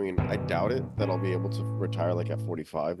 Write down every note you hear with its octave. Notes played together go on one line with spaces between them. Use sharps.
F#2 B2 D3 D#3
A2 C#4